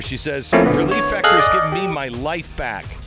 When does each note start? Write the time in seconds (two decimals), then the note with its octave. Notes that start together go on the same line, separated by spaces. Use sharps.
0.52 F3 A3 A#3 C4 C#4 E4
0.66 D3 B3
0.91 C#5
1.24 G#4 A4 D#5 F5 F#6
1.37 D5 D#5
1.72 G4